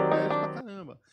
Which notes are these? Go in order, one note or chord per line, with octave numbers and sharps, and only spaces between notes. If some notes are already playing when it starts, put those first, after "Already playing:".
Already playing: D#3 F#3 C4 G4 D5
D#4
D4